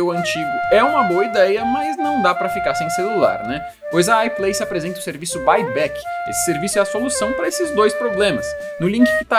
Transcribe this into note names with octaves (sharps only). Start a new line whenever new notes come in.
F5
D#5
F5
G5
G5
F5
D5
C5
A#4
C5
D5
F5
D#5
D5
C5
D5
D#5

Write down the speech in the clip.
o antigo é uma boa ideia, mas não dá para ficar sem celular, né? Pois a iPlace apresenta o serviço Buyback. Esse serviço é a solução para esses dois problemas. No link que está